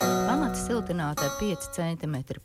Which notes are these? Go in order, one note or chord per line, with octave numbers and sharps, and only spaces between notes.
B2 F#3 C#4 C#5
C#4 C#5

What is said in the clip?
Pamati siltināti ar 5 cm